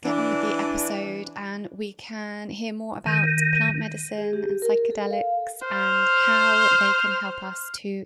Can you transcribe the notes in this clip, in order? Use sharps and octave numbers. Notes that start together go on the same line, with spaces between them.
E3 D4
D#3
G#4
G4
A#4
A4
F5
C5 F6